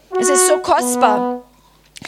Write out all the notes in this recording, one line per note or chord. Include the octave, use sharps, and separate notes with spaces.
F#4
B3